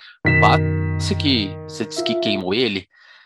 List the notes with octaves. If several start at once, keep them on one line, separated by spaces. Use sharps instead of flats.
F#2 B2 D#3 B6 E7
F4 E5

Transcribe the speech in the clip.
O passe que você disse que queimou ele,